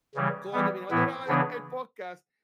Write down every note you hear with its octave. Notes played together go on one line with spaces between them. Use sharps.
C#3 E3 G3
E3 G3 B3
A2 E3 B3 E4
C#3 E3 B3 D4